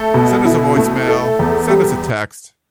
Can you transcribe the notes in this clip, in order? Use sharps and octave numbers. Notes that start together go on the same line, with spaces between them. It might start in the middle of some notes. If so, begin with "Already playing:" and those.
Already playing: A3 A4
B2
E4
A3
A4
E2
G3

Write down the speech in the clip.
Send us a voicemail, send us a text.